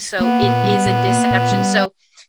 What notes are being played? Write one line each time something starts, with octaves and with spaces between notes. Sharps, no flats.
A#3 B3
A#2
G3
A#2
A#3
A#2
G3